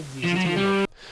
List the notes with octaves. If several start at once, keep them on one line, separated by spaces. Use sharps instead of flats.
F3
F#3
F3
G3